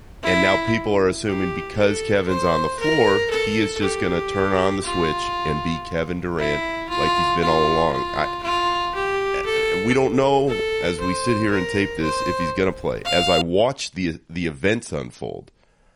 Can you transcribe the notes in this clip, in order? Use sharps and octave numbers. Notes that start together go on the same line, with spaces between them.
E4
G4
A4
C5
A#4
A4
G4
F4
E4
F4
F4
F4
F4
G4
A4
A4
C5
A#4
C5
F5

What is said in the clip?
And now people are assuming because Kevin's on the floor, he is just going to turn on the switch and be Kevin Durant like he's been all along. I we don't know as we sit here and tape this if he's going to play. As I watch the the events unfold,